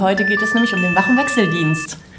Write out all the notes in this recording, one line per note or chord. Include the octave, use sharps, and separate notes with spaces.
A6
D6
G7
E7
A6
D6
G7
E7